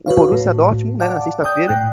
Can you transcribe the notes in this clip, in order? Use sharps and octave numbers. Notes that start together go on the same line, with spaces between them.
F#4 B4 C#5 F5
A2
D5 F5 F#5 A5 D6
D5 G5 D#6 G6
A2 G5 F#6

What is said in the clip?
o Borussia Dortmund, né, na sexta-feira,